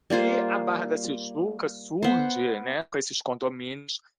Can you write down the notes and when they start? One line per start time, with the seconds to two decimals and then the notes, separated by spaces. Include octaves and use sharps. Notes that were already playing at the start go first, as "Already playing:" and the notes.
0.10 G3 A#3 F4 C5
2.03 B3 C5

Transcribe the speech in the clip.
E a Barra da Tijuca surge, né, com esses condomínios